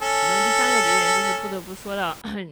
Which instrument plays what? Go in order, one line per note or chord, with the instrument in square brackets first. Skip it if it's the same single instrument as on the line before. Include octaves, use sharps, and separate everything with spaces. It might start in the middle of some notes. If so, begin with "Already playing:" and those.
[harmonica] C#4 A4